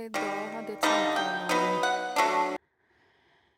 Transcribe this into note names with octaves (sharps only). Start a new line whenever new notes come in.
D#3 G3
D3 G3 A#3 D#4
G5
F#3 B3 D#4
F#5
F#3 A3 D4